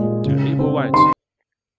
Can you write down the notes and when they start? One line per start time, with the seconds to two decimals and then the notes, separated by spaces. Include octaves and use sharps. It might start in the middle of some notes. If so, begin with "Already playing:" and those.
Already playing: A#2 G#3
0.25 C#3
0.59 C4
0.93 D#3 C6